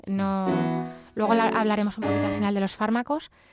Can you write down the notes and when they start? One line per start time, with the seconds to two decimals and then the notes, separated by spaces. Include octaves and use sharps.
0.46 E3 B3 F#4
1.25 F#3 A3 C#4
2.02 G#2 G#3 D4 G#4